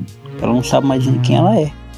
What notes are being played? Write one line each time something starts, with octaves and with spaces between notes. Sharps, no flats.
C#3
A#4
B2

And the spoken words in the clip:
Ela não sabe mais nem quem ela é.